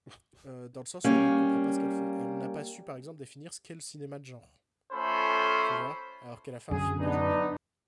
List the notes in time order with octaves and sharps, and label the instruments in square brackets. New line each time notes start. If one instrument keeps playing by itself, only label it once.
[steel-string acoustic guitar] G3 A#3 C#4 F5
[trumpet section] A3 C#4 F4 A4 C5 B5
[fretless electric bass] F#2 D3 [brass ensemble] G#4
[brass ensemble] B3 D4 D#4